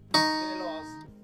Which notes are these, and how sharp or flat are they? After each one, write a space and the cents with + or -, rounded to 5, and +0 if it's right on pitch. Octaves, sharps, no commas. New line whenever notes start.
D#4 +0 C#6 +0